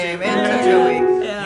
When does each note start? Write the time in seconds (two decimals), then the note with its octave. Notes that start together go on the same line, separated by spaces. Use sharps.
0.24 G#3 B3
0.49 A#3
0.63 F#4
0.75 G#4
0.94 G#4
0.98 F#4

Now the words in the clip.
game. It took to- a week. Yeah.